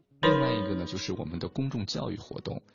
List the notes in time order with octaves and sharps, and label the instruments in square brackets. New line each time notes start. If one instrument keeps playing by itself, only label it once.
[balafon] F#3 D#4 A#4 B4 C#5 C6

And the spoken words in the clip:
另外一个呢，就是我们的公众教育活动。